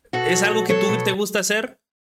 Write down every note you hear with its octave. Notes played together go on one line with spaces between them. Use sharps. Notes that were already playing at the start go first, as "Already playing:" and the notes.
B2 F#4 A4
F#3
B2
F#3 A4 C#5
B2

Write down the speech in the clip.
es algo que tú te gusta hacer,